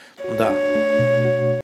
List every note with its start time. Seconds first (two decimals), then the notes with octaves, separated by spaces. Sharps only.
0.24 F#4 C#5
0.49 D4
0.75 A3
0.99 B2
1.25 F#4